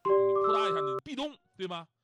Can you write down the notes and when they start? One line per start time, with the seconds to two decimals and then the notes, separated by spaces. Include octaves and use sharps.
0.05 G4 D5 C6
0.35 D6
0.44 E6